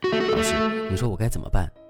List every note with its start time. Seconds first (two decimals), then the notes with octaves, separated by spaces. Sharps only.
0.04 F#4
0.12 A3
0.20 F#4
0.28 A4
0.37 A3